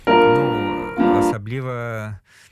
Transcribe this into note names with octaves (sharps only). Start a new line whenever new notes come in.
G2 F3 A#3 F4 A#4
G2 F3 A#3 F4